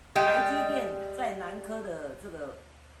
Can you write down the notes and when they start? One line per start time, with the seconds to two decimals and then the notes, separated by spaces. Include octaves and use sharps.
0.15 G3 G#3 G4 D#5 G5